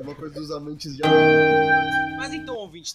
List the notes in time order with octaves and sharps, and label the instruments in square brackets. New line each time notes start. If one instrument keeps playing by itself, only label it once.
[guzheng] F#2 D#3 [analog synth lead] G5